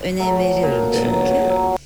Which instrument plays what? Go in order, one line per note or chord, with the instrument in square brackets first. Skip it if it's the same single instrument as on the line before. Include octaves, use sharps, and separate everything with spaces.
[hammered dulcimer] F#3 A3
A#2
F#3
F#3